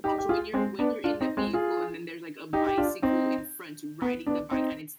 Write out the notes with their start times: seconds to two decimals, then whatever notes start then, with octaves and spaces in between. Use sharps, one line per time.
0.04 D#4 G4
0.18 G4
0.29 F4 G#4
0.53 G#3 C4
0.79 B3 D4
1.04 D4 F4
1.21 C4 D#4
1.37 G#3 C4
1.53 F4 G#4
2.53 D#4 G4
2.67 G4
2.78 D4 F4
3.02 C4 D#4
4.02 B3
4.26 B3 D4
4.51 C4 D#4